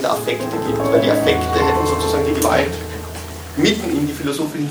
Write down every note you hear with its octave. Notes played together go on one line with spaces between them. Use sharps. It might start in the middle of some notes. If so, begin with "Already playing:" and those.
A2 G#4
G#4
E3 C4 C5
A4
A1 G#4
C#4 C#5
G#3 E4 E5
D#4 D#5
E2 F#4 F#5
F#4 F#5
A3 F#4 F#5
C6
A4 A5
D#3 C5 C6
C5 C6
A3 A4 A5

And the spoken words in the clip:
der Affekte gibt. Weil die Affekte hätten sozusagen die Gewalt mitten in die philosophischen